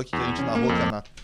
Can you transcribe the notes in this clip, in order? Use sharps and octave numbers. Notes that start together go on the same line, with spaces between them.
E2
C#4
A#3
F2